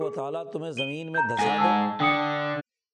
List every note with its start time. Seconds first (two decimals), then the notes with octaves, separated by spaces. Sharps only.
0.01 G#4
0.77 D#7 G7
1.14 A#5 G6
1.39 G#2 A4 G#5 A#6
1.58 A5 E6
2.00 D3 G5 D#6 C#7